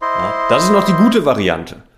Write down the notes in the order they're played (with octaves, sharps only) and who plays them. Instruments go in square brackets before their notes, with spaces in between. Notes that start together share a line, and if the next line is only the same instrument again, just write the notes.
[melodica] E4 C5 D#5 C6